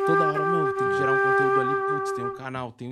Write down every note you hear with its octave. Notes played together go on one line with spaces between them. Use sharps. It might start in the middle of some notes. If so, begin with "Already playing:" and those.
Already playing: G4
G#4
G4
G4